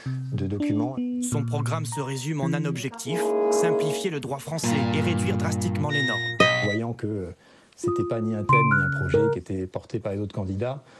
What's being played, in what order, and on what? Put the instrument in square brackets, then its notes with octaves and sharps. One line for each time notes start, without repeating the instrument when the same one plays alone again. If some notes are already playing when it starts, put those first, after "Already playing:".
[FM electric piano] C3
D4
B3
A#2
A#5
E3
[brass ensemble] G#3 A#3 C#4 D#4 E4 G#4
[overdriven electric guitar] G2 [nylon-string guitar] A#2
[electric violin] A#6
[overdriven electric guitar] B1 [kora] D#5 [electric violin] B6
[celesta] F4 D#6
[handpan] C#3 [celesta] C6 D7
[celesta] F6 F#6
[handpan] A#4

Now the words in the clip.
de documents. Son programme se résume en un objectif, simplifier le droit français et réduire drastiquement les normes. Voyant que c'était pas ni un thème ni un projet qui était porté par les autres candidats,